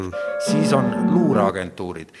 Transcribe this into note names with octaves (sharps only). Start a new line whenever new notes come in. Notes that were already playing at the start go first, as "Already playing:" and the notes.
C5 D5 F5
C#5
D#3 F3 G3 A3 G#4 B4
E2 G3 B3 G#5 A5 G6
A2 F#3 A#3 D4
A#4 F#5 G5 B5